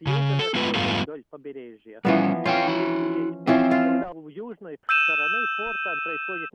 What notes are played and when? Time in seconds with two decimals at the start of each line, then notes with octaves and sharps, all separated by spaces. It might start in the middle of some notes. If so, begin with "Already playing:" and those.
0.07 C#3
0.39 A4
0.55 G#3 A3 B3 F4 B4
0.75 F2 G#2 G3 A3 B3 F4
2.05 E3 F3 G3 B3 C#4
2.46 C#4 F4 C5 F5 G5
2.68 E4 F#4
3.47 E3 F3 C4 C#4
3.71 F4
4.89 E6 G6 D#7 E7